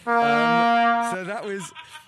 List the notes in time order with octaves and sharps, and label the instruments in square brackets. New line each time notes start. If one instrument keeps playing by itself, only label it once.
[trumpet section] A#3